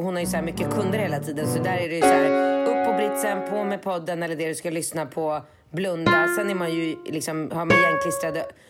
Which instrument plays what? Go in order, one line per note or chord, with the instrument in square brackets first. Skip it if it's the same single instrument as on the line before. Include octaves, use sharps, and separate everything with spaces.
[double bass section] B1 F#3
A2 D3 F#3 G#3 A#3
G#2 B2 D3 F3 B3
[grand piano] C#4 F#4 G#4
[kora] F4
C#5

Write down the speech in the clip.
hon har ju så mycket kunder hela tiden så där är det ju så här upp på britsen, på med podden eller det du ska lyssna på, blunda. Sen är man ju liksom, har man igenklistrade